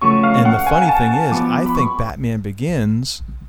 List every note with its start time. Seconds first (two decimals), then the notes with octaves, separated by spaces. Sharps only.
0.01 C#3 F3 A3 C#4 F#4 C#6
0.23 F5
0.45 F#5
0.67 G#5
0.82 G#5
0.88 A5
1.32 F3 B3 F#4 D6
1.66 B5
1.75 C#6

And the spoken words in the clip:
And the funny thing is, I think Batman Begins